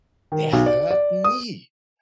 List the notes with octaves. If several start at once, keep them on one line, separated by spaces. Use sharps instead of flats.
D#3
B1
D5
D5
D#6